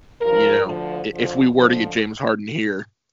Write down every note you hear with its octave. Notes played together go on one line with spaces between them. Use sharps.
G2 F3 A#4
D2 D3 F3
F2 D3 F3
F2 D3 F3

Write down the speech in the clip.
you know, if we were to get James Harden here,